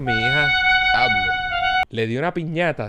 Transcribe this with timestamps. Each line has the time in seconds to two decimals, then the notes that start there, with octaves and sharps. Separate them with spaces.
0.06 F#5
1.50 F5
1.61 F#5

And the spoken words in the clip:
Mi hija, hablo, le dio una piñata.